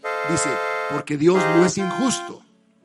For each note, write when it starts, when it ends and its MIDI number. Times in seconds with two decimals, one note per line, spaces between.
0.04 0.99 69
0.04 0.99 72
0.04 0.99 75
0.04 0.99 77
1.34 1.67 63
1.34 1.67 67
1.34 1.67 68
1.34 1.67 72
1.34 1.67 75
1.34 1.67 77
1.79 2.27 65
1.79 2.27 79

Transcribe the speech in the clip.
dice, porque Dios no es injusto.